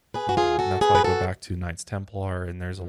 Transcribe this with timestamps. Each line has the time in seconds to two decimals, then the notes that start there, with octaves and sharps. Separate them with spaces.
0.14 G#4 B4
0.29 F#4
0.37 F4 G#4
0.59 F#4 A4
0.81 G#4 B4
0.95 B4
1.04 F#4 A4